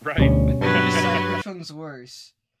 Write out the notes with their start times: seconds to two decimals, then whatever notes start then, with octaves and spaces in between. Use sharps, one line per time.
0.18 D1 D2 B2 G3 C#4
0.61 G2 F#3 B4